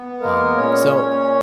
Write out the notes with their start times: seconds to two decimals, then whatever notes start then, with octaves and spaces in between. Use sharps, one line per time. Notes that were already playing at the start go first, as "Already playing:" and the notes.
Already playing: B3
0.20 G#3 A#3 A#4
0.57 A#2 C#4 C#5
0.94 A#2 C#4 C#5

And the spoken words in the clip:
Um, so